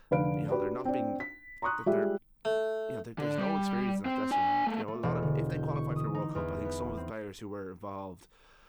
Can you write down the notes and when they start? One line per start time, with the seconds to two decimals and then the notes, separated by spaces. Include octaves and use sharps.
0.11 F1 D3 B4 F5 D7
0.48 D4 F#4 G4 B4
0.85 C4 D4
1.20 B6
1.62 A#5 C6 C#6 D#6 F#6
1.86 G3 G#3 F4 G4 E5
2.45 A3
3.18 D3 D4
3.38 G3
4.05 C4
4.31 D4 G#5
4.66 A3 A#3
4.88 A3
5.03 E1
5.23 D3
5.49 G6
5.75 C#6
5.96 D#6
6.14 D#4
6.35 E2
6.65 B3
6.97 C4